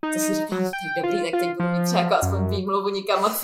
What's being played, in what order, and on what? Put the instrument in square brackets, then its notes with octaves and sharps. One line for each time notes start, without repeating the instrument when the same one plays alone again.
[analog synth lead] D#4
F#3
G5
F4
F4
F3
F#2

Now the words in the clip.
To si říkám, tak dobrý, tak teď budu mít třeba jako aspoň výmluvu nikam moc